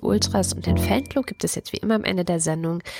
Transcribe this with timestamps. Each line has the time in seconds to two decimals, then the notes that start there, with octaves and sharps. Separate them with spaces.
0.07 F#1
0.67 F1 F2
0.83 D7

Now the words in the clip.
Ultras und den Fanclub, gibt es jetzt wie immer am Ende der Sendung,